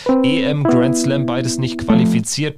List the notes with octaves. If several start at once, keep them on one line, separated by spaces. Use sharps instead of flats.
C4 B4
B3 E4
F3 A3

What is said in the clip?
EM, Grand Slam, beides nicht qualifiziert.